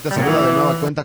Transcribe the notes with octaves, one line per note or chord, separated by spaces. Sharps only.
G3
A#2
F#3
E3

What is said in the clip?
te saluda de nueva cuenta